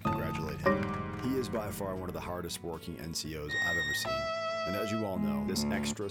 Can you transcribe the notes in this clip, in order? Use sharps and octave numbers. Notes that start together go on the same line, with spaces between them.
F1 F2 A2 D3 A5 D#6
G#2 G3 C#5 C6 D6 A#6
A#6
E5
G#3
D2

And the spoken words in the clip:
congratulate him. He is by far one of the hardest working NCOs I've ever seen. And as you all know, this extra